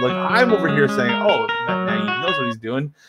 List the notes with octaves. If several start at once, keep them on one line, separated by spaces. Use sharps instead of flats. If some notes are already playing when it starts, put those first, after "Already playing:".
Already playing: C#5
F#3
F#3
C#4
G#3
G#3
A#4
A#4
A#4
F#3
G#3
F#4
C#5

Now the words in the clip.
Like I'm over here saying, oh, Matt Nagy, he knows what he's doing.